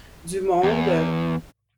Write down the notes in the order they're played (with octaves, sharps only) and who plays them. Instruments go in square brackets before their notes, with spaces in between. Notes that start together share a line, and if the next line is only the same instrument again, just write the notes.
[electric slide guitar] E2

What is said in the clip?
du monde.